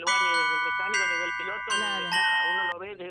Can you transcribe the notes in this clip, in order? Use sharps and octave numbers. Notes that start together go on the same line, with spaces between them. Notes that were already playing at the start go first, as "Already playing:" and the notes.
B5 D6 F#6 B6 C#7 G7
F#6
G6 B6 C7 F7
C6 G6 F7 G7
A5 A#6 F#7 G7